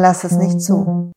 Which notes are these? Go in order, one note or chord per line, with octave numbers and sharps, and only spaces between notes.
F3
G3
F3